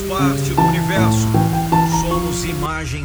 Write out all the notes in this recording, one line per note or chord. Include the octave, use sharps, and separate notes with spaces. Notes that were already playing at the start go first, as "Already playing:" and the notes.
Already playing: G3
C#3
E3 A5
A2
E3 G5
G5
E3 A5
A#5
F3 C#6
F3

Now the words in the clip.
parte do universo. Somos imagem